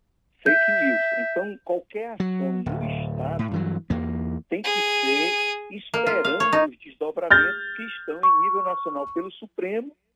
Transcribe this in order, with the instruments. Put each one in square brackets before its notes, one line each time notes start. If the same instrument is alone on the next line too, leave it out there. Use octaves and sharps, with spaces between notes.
[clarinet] E5 [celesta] G6
[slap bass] F#3
D1
A2
G2 E3 F#3
E2 A#3
[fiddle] G#4 D#6
[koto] A#3
F4
F5
C#5
D#4
[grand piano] F6 G6 A6
[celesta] C#6